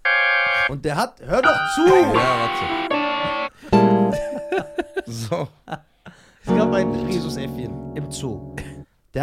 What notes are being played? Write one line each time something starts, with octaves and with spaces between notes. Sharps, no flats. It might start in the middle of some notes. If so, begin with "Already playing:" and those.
C5 C#5 F5 G5 G#5 D6
G5 D#6 F6 F#6
C5 A5
F4 G4 C#6
E4
D4 C#5 A5
A#2 G3 G#3 A#3 E4 A5
D5
D2 C#3 F#3 A#3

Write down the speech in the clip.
Und der hat. Hör doch zu! Ja, warte. so. Es gab ein Rhesusäffchen im Zoo. Der